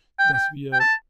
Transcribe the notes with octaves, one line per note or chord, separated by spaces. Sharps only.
G5
G5
G5
A5